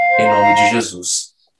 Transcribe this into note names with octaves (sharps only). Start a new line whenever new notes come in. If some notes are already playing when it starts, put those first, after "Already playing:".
Already playing: F5
C5
A#5
F5
F5